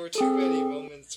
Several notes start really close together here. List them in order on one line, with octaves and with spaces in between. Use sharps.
A4 G#4 C4